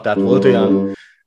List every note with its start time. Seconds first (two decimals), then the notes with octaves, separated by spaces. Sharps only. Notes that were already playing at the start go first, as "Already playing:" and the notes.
0.16 G2
0.30 G2
0.43 G2
0.56 G2
0.69 G2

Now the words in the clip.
Tehát volt olyan,